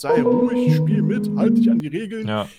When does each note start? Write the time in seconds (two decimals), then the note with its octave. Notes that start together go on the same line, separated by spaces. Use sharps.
0.09 A#4
0.17 B3
0.26 B4
0.42 B3
0.67 D#3
0.91 G#3
1.17 G#3
1.41 A#3